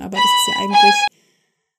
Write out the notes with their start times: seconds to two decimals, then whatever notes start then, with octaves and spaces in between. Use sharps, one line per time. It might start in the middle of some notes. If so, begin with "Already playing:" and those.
0.15 B5
0.72 G#5